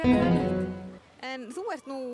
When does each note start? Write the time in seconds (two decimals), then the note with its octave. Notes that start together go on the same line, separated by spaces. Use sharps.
0.04 B3
0.13 G#3
0.22 F3
0.31 B3
0.40 F#3